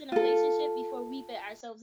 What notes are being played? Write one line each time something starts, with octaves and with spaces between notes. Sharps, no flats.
F4 A4